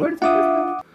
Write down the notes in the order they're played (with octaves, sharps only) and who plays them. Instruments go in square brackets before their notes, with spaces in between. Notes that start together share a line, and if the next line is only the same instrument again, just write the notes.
[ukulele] D4 F4 [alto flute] E5 [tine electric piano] F#5 D6 D#6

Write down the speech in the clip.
Por supuesto.